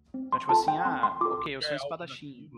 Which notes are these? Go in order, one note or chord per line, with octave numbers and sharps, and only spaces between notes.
C4
C6
F4 A4 A5
G5
C4 C6
C6
F4 A4 D6